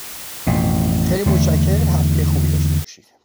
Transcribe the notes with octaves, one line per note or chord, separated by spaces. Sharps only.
A1 F2 B2
E2 D3 F#3 A3